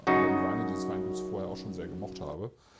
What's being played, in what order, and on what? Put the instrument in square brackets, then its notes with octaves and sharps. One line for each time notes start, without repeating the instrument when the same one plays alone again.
[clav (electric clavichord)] F#2 C#3 D#4 F#4